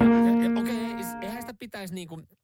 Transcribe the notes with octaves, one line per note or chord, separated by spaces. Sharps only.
A#3